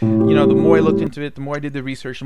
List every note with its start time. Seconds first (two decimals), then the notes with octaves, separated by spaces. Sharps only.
0.02 A2
0.20 G4
0.39 G3
0.59 G4
0.78 G3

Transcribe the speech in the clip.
you know, the more I looked into it, the more I did the research, the